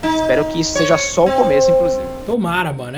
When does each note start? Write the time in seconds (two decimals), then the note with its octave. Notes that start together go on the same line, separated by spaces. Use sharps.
0.03 D#4
0.75 C#5
1.26 C4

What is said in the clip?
Espero que isso seja só o começo, inclusive. Tomara, mano.